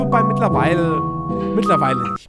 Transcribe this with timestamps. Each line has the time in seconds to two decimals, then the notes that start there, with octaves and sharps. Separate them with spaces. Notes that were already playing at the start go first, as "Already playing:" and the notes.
Already playing: C#3 G3 B3 E5
0.12 C#6
0.50 E2 D#3 A#3 E4 G#4
0.89 C#6
1.28 G3 A#3 E4 G4 B4
1.66 D#6
1.85 E6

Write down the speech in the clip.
wobei mittlerweile, mittlerweile nicht